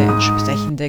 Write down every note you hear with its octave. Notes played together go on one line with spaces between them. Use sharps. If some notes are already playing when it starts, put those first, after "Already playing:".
Already playing: G#2
D#6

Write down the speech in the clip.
entsprechende